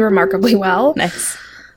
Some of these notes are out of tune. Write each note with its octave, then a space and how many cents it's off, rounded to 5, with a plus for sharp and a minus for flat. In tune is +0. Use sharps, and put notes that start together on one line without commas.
G4 -25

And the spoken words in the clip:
remarkably well, Nice.